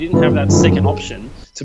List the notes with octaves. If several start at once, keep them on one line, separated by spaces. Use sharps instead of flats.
G#2 D3 F3 G#3 B3 E4
G2
F#2 D3 F3 G#3 B3 E4
F#2
F#2
G#4